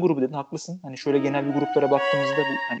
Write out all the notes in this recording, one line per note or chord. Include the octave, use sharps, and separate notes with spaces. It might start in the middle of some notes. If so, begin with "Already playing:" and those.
D#4 E4
F#5
C#5 B5
A#5